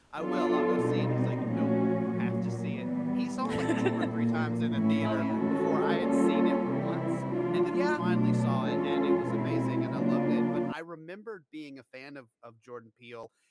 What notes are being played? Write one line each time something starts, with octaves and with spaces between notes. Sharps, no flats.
F#3 B3 D4 F4 A4
B2 G3 C4 D#4
A#2 F3 A3 C#4 F#4
A#2 F#3 A#3
E3 G3 B3
A#2 G3 C4 E4 A4
A#2 F3 A#3
A2 E3 A3 C#4 E4
D#3 G#3 C#4 F#4 A4
G3 A#3 C#4 F4 A4
C3 E3 G3 C4 E4
F#3 A3 D4 F4
B2 F#3 A3 D4
E3 G#3 C#4 F4 A4
B2 G#3 C4 E4
C#3 F#3 A#3 D4 F4